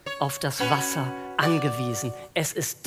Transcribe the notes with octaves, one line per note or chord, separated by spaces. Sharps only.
C#5
C#4 F#4 B4
F#4 D5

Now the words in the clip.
auf das Wasser angewiesen. Es ist